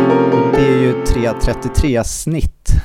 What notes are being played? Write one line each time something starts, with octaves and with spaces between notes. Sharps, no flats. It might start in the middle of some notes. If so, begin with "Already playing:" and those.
Already playing: C3 F3 A3 C#4
A#4
A#4
A4